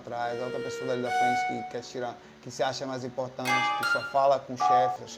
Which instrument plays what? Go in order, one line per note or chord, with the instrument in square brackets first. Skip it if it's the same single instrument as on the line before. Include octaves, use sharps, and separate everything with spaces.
[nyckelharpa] A#4
F#5
[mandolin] D#4 G#4 D5
F6
[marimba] F#5 G#5 D6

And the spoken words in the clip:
trás, a outra pessoa dali da frente que quer tirar, que se acha mais importante, que só fala com o chefe,